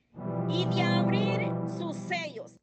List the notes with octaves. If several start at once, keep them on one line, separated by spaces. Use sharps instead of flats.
B2 E3 F3 G3